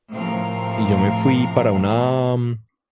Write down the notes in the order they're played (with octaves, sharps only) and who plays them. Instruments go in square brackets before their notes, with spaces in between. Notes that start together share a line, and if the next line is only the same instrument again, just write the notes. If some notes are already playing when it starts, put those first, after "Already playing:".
[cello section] A2 C3 F3 C4 A#4 F5